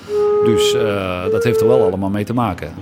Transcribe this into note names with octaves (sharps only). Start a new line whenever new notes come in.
G#4
A4
A#4
A4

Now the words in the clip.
Dus eh, dat heeft er wel allemaal mee te maken.